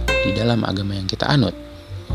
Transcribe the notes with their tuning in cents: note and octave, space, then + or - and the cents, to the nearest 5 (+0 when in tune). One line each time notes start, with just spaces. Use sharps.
C5 +15